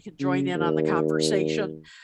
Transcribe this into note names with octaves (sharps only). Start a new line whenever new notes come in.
C#3
D#2